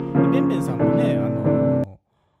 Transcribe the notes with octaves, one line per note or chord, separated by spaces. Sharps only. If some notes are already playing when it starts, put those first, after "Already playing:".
Already playing: C#3 F3 A#3
C#3 F3 A#3 C#4
C3 E3 A3 D4
C3 E3 A3 D4